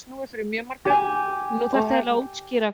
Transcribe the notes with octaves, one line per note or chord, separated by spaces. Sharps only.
G4 G#5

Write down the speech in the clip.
snúið fyrir mjög marga. Nú þarf það að hérna- útskýra